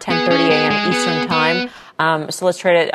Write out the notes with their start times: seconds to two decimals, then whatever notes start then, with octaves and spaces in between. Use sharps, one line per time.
0.10 B3 G#4
0.31 C#4
0.51 B3
0.71 G#3
0.92 B3
1.31 B3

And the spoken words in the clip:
10:30 a.m. Eastern Time. Um, so let's trade it.